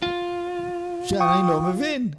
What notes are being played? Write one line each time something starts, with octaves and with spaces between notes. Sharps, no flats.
F4
G5 C#6 D#6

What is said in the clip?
שאני לא מבין.